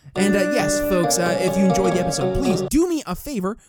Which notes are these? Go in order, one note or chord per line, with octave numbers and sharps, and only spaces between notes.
F#3 D4
G3
D4
A#3 C#4
G3
G3
A#3
A#3
G3
F#3
F#3
G3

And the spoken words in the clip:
And uh, yes, folks, uh, if you enjoyed the episode, please do me a favor.